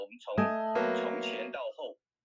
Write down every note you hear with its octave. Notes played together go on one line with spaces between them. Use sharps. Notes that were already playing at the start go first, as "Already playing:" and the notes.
A3 D#5 G#5
F#3 A#3 B3